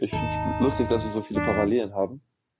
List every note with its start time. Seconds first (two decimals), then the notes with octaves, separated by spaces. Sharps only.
0.13 G#1 D#2 D#4 A4
1.34 E2 G2 D4